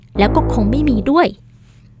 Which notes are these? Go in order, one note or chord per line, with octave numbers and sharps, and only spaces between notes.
A1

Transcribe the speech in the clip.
แล้วก็คงไม่มีด้วย